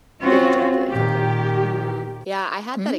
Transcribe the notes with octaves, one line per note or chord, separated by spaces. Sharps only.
C4 C#4 F4 F#4
A#2 D#3 G4